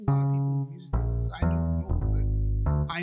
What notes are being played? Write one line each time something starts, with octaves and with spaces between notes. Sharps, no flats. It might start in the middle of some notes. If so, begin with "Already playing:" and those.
C#3
A#1
E2
E1
G#1
D2